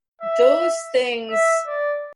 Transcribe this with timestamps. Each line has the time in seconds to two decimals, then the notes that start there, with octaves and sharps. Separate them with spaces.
0.22 E5
1.30 E5
1.67 D5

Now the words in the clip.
those things